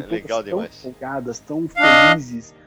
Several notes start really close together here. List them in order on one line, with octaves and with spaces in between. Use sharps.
F5 D4 D#5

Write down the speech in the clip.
é todas tão empolgadas, tão felizes.